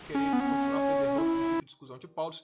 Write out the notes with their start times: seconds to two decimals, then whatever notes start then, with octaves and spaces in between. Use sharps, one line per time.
0.15 C#4
0.33 B3
0.40 C#4
1.18 E4